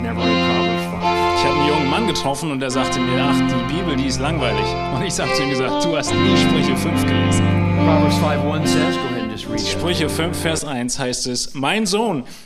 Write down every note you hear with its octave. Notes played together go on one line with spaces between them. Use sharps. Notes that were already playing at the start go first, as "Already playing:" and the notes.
Already playing: F2 F3
C4 F4
F4 A4
C2 C3 F3 C4 F4
F4 A4
G4 C5
D4
G1 G2 D3 F3 C4 F4
C4
D4
C4 F4
F2 D3 G3 D4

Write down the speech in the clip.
never read Proverbs 5. Ich habe einen jungen Mann getroffen und der sagte mir, ach, die Bibel, die ist langweilig. Und ich habe zu ihm gesagt, du hast nie Sprüche 5 gelesen. Proverbs 5 1 says, Go ahead and just read that. Sprüche 5, Vers 1 heißt es, mein Sohn,